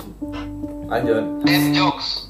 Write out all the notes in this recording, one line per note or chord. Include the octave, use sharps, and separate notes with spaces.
D4
D4
D4
D3